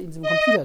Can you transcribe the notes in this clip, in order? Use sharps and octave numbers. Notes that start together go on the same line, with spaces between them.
D#5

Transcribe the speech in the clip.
in diesem Computer